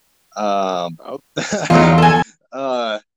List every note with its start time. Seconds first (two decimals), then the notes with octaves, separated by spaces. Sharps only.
1.70 E2 F#3 D#4 F4
1.98 A4 G#5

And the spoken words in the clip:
Um, Oh. uh,